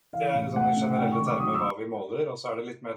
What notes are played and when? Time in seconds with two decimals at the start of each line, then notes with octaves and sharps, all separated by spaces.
0.13 E3 F5
0.35 A2
0.55 A3 F#5
0.76 C#3
0.98 C3 G5
1.12 C#6
1.19 D#3
1.26 D6
1.40 F#3 D#6
1.54 E6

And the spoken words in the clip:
Det er sånn i generelle termer hva vi måler, og så er det litt mer